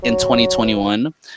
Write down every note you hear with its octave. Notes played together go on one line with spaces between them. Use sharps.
F#3
E3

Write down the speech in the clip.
in 2021,